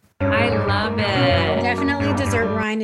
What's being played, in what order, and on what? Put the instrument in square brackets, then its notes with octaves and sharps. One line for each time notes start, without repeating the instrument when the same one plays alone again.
[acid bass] G2 [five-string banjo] C#4
[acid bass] G#2
[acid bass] G#2 [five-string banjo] G3
[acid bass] G2
[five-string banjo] A#3
[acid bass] A2
[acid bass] B2 [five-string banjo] C#4
[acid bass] F#2
[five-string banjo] A#3
A#3
[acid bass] G#2
[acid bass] G2 [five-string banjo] G3
[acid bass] G2
[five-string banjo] G3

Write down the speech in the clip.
I love it. Definitely dessert wine.